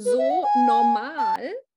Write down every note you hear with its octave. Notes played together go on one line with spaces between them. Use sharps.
B4
E5
F#5
G#5
A5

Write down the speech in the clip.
so normal,